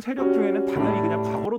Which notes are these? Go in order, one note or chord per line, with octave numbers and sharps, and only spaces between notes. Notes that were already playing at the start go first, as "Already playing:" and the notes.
G3 C#4 F#4
A2 G3 D4